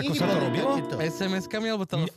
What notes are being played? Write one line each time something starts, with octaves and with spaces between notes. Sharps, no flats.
C3 A#3 D4 E4 F4